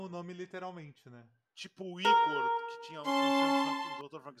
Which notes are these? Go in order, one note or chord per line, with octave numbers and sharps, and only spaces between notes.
A#4
C#4 A5 C6